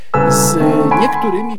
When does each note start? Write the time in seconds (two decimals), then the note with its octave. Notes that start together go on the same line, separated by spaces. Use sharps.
0.14 C2 C#3 A4 B4 G#5 E6
0.60 D#3 A3 C4
0.91 F#5 G#5 B5 C6 D7